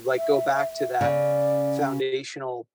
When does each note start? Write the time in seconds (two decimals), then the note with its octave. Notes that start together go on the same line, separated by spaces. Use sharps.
0.18 E5
1.01 C#3 D5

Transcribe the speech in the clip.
like go back to that foundational